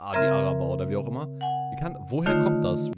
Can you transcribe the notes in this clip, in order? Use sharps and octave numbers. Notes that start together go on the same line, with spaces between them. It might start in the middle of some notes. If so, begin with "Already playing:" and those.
C#3 C4 A#4 E5 A#5 G#6
F#5 G#5
D3 D#3 A3 D#4 F4 C#5